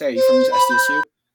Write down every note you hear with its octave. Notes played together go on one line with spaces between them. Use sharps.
C5
B5
G6